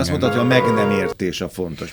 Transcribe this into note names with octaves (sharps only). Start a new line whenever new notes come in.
G#2 C#5 F5
C#5 F5
D#3 F#3 B4 D#5
A#4 C#5
C#3 C#5 F5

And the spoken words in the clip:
azt mondtad, hogy a meg nem értés a fontos.